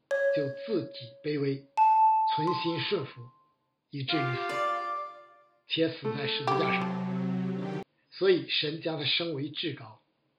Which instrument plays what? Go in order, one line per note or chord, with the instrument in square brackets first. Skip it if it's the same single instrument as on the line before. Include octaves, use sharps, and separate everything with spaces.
[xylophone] C#5
A5
C6
[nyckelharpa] F4 G4 [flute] F5
[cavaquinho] D5
[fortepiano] A3
[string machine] C3 F#3 [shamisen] B3 G4
[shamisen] F3
[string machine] D3 D#3 G4